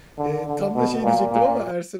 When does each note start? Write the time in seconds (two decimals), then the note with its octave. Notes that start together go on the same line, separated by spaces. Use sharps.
0.18 D3
0.46 D3
0.75 B2
1.04 A#2
1.32 A#2